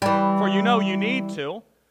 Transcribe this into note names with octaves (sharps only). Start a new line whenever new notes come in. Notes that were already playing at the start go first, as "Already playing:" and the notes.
E3 G3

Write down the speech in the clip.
For you know you need to.